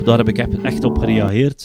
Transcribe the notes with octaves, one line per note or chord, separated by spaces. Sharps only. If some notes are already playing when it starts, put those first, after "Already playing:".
Already playing: G3 A4
A2
G3
G3
D2
D2
A1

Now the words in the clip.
Daar heb ik echt op gereageerd.